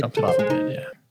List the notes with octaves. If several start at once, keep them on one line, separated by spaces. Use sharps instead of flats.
A4
C5
G#3
D#4